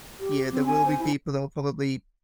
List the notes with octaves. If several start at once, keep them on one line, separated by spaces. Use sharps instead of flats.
G4
C4
G#5
C5
E4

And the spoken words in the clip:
yeah, there will be people that will probably